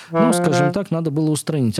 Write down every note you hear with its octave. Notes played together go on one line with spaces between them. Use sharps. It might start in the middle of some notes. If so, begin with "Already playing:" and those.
E3
F3
F3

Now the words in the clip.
ну, скажем так, надо было устранить.